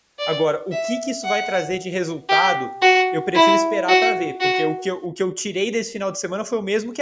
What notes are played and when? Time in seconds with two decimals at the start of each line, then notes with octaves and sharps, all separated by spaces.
0.19 D5
0.71 E5
1.24 F#5
2.29 G4
2.81 F#4
3.34 E4
3.88 F#4
4.40 F#4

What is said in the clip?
Agora, o que, que isso vai trazer de resultado, eu prefiro esperar para ver, porque o que, eu, o que eu tirei desse final de semana foi o mesmo que